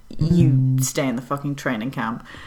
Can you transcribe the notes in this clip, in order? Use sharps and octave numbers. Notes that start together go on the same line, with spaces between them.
D#3
F3
C3